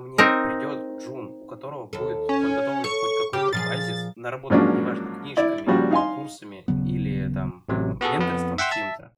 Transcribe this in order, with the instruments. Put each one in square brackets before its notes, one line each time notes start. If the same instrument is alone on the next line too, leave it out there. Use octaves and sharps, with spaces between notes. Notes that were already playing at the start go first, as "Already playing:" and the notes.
[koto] C4 D#4 A#4
[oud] D#2 A4
[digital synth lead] C#4
[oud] A4 C#5 [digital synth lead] C#6
[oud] C#3 [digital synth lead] G4
[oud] A#2 F3 G#4 [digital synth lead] A6
[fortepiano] G#2 F3 F#3 A#3 C#4 D4
E4 D5
A#2 C#3 F3 G3 F#4
D#4 F5 G#5 C6
[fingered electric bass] D#1 C#3 F#3 B3
[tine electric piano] A1 C3 F#3
B3 F#4 G#4 A4
F2 B3
E5 F#5 G5 C6 E6
E5 A5 E6